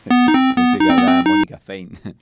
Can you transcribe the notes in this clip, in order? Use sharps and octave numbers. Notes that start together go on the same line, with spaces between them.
B3
D#4
C4
B3
D#4
C4
B3
C4
D#4